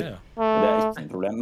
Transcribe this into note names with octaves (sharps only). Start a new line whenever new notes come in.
A3